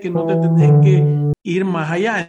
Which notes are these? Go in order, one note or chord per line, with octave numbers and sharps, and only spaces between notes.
E3
D3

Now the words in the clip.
que no te tenés que ir más allá.